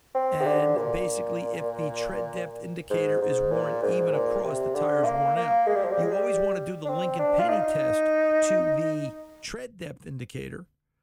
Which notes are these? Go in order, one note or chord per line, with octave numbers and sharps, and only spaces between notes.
C4
C3
D3
A#2
G#2
G#2
A#2
G#2
A#2
C3
D3
A#3
A#3
G#3
G3
F3
G3
G#3
G3
D4
C4
D4
F4
D#4